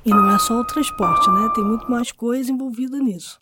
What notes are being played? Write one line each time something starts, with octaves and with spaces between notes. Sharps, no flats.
D#6
D6